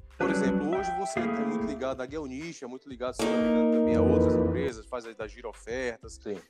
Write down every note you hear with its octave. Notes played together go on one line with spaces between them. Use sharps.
F#3 G3 C#4 D4 G4 B4
E5 G5
A3 A#3 C4 E4 G#4 F5
A#3 D#4
F2 E3